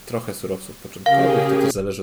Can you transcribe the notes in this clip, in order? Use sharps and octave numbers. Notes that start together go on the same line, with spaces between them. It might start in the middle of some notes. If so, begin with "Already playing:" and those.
C#3 G4 G#4 A#4 F5